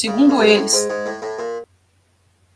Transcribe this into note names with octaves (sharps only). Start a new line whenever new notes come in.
C#3
F#2
G2
G#2
A2
G#2
G#2
A2
A2
A#2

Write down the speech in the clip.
segundo eles.